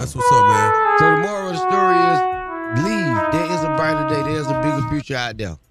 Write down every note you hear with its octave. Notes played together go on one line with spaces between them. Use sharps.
B4
A4
G#4
F#4
E4
E4
D#4
D#4
D#4